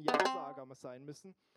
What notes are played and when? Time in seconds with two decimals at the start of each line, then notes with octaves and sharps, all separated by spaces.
0.08 B3
0.14 D3
0.20 F#3
0.25 C4